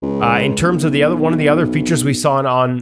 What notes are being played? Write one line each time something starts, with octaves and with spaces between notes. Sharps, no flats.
C#2
B1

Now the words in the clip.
Uh, in terms of the other one of the other features we saw on, on